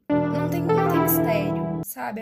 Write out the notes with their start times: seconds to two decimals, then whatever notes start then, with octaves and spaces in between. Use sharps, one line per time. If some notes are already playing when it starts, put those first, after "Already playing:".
0.10 E1 D4
0.38 E1
0.66 E2 A4
0.78 G4
0.86 F4
0.94 D3 E4
1.21 E1
1.49 E1